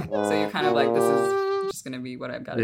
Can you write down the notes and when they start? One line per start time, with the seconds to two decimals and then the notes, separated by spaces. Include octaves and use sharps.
0.11 G#2 C#5
0.16 B4
0.60 A#2 F#4
0.76 G#4
0.93 G4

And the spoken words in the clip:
So you're kind of like, this is just going to be what I've got to